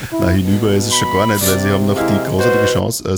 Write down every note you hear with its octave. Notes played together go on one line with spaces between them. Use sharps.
E4
B2
B5
C3 D5
G#3 A#3 E4 E5 F5
B2 F#4 C5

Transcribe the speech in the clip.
Na, hinüber ist es schon gar nicht, weil sie haben noch die großartige Chance, äh,